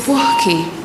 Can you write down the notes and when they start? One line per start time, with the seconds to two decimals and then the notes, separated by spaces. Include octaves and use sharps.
0.17 A#5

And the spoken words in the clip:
Por quê?